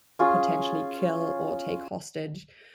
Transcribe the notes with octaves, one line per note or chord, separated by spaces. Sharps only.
C#4 F4 G#4